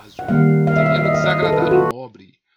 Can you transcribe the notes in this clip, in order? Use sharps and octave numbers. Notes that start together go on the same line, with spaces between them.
F#5
D#3 G3 A#3 F5
F5
E5
F5
E5
D#5
F5
D#5
A4
B4
F4
F#4